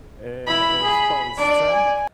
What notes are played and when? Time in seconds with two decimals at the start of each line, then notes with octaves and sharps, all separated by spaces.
0.47 E4 B5
0.83 G#4
1.38 D4 D5
1.70 G#5